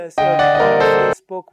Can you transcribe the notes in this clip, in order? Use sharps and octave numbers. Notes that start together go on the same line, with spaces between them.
D3 D#5 G5
D5 F#5
D#5
G3 A#3 A#4 D5
A4 C5